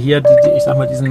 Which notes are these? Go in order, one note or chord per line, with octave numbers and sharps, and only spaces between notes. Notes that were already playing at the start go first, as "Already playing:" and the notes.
D5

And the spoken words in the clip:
hier, die, die, ich sag mal, diesen